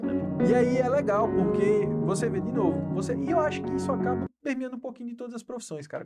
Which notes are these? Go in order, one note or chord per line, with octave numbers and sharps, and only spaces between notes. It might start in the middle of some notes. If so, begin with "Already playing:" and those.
F#2 C#4
D#3
F#2 B3
D#3
F#2
C#3
F#2 G#3
F#3
C#3
G#3
D#2
D#3
D#2
D#3
F#2
D#3
F#2 C#4
D#3
F#2
C#3
F#2 F#4
C#3
F#2 F#3
C#3
F#2